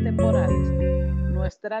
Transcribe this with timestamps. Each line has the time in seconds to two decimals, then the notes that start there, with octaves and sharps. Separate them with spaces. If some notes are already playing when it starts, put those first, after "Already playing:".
Already playing: F2 C3 F3 A3
0.18 F2 C3 F3 A3 C#5
0.33 C5
0.48 C#2 C#3 F#3 C5
0.79 C#2 C#3 F#3